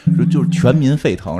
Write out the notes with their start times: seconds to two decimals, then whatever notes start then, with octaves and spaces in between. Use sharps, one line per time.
0.07 D#3 F3 C#4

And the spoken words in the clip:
就就是全民沸腾。